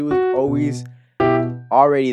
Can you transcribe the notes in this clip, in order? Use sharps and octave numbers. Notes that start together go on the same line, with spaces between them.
F#4
B2
B2 E4 G4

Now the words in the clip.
was always already